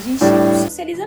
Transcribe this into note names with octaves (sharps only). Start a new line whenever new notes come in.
A2 G3 D4